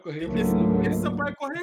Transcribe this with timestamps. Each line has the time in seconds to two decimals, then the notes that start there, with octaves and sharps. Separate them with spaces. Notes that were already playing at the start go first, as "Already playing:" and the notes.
0.25 C#2 G#2 D3 F#3 A3 A#3